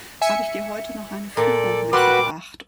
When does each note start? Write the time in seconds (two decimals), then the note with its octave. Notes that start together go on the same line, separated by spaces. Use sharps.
0.21 E5 G#5 C#7
1.37 A#2 A4 D5
1.93 G3 F#4 B4 C6 D6 F#6